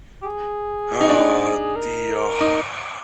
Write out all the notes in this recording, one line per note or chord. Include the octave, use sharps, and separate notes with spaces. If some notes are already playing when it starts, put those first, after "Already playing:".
G4
G#4
D#4
D4
D#4
A#4
D#4